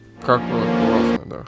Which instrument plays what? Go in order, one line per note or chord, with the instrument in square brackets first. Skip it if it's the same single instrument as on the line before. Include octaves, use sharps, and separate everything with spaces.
[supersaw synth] D#2 D3 F3 A#3 C#4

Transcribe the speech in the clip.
Как классно, да.